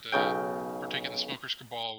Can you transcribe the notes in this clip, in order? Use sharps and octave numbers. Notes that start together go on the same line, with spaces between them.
B1 C#3 G5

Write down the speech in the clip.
to partake in the Smokers Cabal